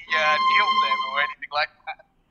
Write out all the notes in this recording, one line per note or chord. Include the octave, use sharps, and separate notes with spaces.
C6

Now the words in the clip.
uh, deals there or anything like that.